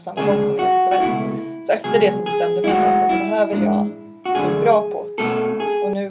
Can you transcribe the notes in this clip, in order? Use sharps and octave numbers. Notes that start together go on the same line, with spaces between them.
D2 C#3 G#3 B3 D4 G#4
F#4
F#4
C#2 B2 A3 E4
C#2 B2 F#3 G#4
G#4
E4
A2 E3 G#3 F#4
E4
G#2 G#3 D4
F#4
F#2 D3 A3 D4 G#4
B2 A3 C#4 A4
G#4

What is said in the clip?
samma gång som man gör på servett. Så efter det så bestämde jag mig ändå att men det här vill jag bli bra på. Och nu